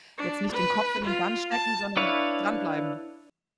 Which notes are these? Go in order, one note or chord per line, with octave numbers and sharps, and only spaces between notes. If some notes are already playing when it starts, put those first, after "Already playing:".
D4
B4
F4
A5
D4 E4 B4 C#5 F5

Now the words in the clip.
jetzt nicht den Kopf in den Sand stecken, sondern dranbleiben?